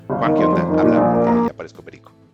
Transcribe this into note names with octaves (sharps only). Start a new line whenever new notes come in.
G1
D#3
F2 C6
F2
D#3
A#2
A#1
A#3
A#3 A#5